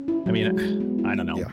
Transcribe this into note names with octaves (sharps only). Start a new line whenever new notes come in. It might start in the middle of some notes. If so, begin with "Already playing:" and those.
Already playing: C#4
E4
F#3
G#3
G#3
B3
E4
G#3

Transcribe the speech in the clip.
I mean, I don't know. Yeah.